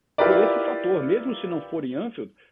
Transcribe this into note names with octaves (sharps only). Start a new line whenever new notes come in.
E4 F4 G4 A#4 B4 D5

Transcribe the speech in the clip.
por esse fator, mesmo se não for em Anfield,